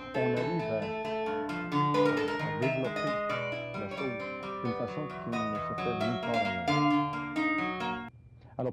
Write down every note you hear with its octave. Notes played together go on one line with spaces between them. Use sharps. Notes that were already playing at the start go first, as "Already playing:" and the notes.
Already playing: C4
A3 A4
E3 A4
A3
A3
A3
G2
F3
D3
G#3 B4
A#4
G#3 A4
A#4
D#3
D#3 E5
G#3
D#5
G#3
B2 D5
E4
G3
C#5
G3 D5
C4
G3
B3
F#3
E2
B3 D#5
E2
F#3
A#3 E5
A#3
F5
A#3
D3 F5
D3
A#3
D#4
F#3
A#3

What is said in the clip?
on arrive à, à développer la chose d'une façon qui ne se fait nulle part ailleurs? Alors